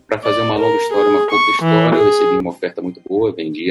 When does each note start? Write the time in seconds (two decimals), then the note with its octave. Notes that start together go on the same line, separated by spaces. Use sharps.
0.23 D5
0.59 A#4
0.93 G#4
1.31 C#6
1.63 E3
1.95 G#4